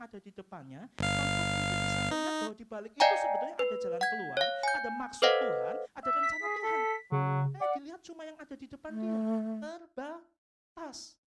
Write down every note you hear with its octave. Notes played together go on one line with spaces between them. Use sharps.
G1 F5
D#4
D5 D#5 F5 G5 G#5 A#5
B4
F#5 G#6
C#5 F5
G#5 G6
A4 B4 C5 D#5 F5 F#5
E5
B6
G#4
A4
C#3 F#3
D5 F#5
A3